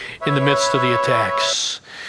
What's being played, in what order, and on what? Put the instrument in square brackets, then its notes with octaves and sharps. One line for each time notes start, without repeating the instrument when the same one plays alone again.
[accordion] B4 C#5 E5